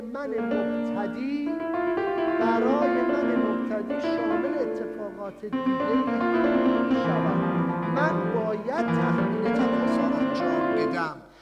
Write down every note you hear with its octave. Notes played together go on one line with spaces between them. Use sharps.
A3
A#3
D4
E4
E4
F4
E4
G4
F4
E4
F4
A#3
A3
C4
F4
E4
D4
A#3
C4
D4
E4
E4
F4
D4
A3
C4
C4
D4
C4
A#3
F4
E4
D4
C4
C4
A#3
C4
A#3
E3
F3
G3
F3
E3
F3
E3
F3
G3
A3
A#3
E3
F3
G3
A3
A#3
D4
C4
D4
E4
D4
D4
C4
D4
F4
E4
F4
A3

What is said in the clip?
من مبتدی برای من مبتدی شامل اتفاقات دیگه هم می شود من باید تخمین تقاضا انجام بدم.